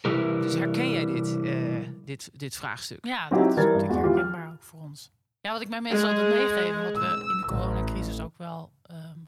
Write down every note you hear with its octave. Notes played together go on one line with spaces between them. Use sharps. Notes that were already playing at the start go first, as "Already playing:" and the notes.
C3 E3 G3 A#4
F#3 C4 D#4 E4 F#4 G4
E3 G3 A#4 G#6 A6
G2
E2 G#3 F#4
E3 F4 G4
F6
G#3
E6
A1